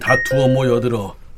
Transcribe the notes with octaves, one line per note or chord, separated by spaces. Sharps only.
A#6
C5